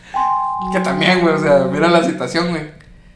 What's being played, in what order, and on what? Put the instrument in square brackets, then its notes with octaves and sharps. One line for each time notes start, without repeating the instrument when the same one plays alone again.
[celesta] G5 G#5 C6
[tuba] F#3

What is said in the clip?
Que también, güey, o sea, mira la situación, güey.